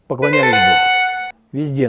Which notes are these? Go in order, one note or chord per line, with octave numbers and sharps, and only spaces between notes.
B4
C5
A4
F#5